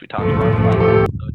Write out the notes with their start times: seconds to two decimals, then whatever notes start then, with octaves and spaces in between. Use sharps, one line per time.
0.19 A1 A2 F3 A3 A4
0.72 G4
0.80 A4
0.88 G4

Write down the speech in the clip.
We talked about it in the last episode.